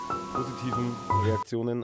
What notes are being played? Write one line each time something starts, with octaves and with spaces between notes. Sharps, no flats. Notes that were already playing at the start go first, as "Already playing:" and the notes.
Already playing: B5 C#6
E6
D#6
D#6
G2 B5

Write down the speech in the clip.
positiven Reaktionen.